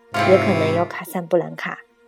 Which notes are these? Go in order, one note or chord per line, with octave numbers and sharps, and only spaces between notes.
G#2 C3 C4 E4 F4 C#5